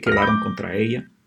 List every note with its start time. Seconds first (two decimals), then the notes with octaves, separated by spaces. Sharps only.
0.07 F6
0.12 A#6
0.17 B5
0.22 G6
0.27 D6